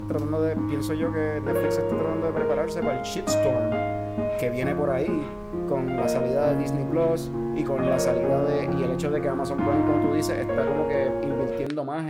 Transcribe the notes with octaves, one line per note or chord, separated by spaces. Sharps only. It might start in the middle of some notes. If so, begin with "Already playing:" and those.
Already playing: G#2
G#2
G#2
G#2
F3 A#4
C#5
A#4
G#3
G#3 A#4
G#3 F5
G#2 D#5
G#3 F5
G#3 D#5
F2
G#3
F3
F5
A#3 D#5
C#3
A#2
A#2
F2 D#5
C#5
A#4
C#5
C#3 G#4
F2
F3
G#2 F4
D#4
F4
G#2
A#3 C#5
A#4
G#4
A#4
A#2 C#5
A#4
A#3 C#5